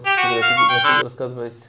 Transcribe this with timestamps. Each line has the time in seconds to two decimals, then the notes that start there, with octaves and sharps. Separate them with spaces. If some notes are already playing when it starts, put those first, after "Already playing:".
0.06 G4
0.17 F#4
0.42 F5
0.57 C#6
0.69 G5
0.84 D3